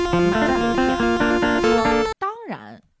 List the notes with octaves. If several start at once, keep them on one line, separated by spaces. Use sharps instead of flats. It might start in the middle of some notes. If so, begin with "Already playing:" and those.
Already playing: F4
F3
A3
D4
C4
A#3
C4
A#3
A#3 D4
A#3 D4
A#3 A4
A#3 D4